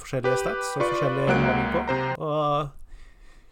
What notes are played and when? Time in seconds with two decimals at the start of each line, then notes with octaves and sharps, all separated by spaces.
0.24 G4 B4
0.80 F4 B4 D5 C#6
1.27 C#2 F#3 A#3 F#5 F#6 D7
1.88 C3 C5 A#5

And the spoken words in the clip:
forskjellige stats og forskjellig maling på. Og